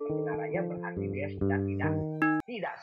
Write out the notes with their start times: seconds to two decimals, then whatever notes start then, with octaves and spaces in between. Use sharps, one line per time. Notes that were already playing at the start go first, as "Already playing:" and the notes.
Already playing: D4 A4
0.10 D#3
0.54 F3
0.97 G2
1.41 G2
1.84 D#3
2.22 D#4